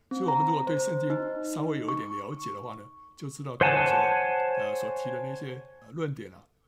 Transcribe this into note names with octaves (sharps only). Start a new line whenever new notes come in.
C4
A#5
C5
D#4
C#6
C5 C#5 F#5 G#5 A5